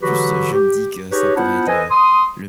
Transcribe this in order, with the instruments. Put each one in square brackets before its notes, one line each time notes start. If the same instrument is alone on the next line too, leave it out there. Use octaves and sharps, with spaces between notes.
[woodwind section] D3 E3 F#3 F#4 G4 B4
G4
D#4 G4 G#4 B4 C#5
B3 D4 E4 F4 C5 F#5
A4 B4 C5 D#5 G#5
C6 D#6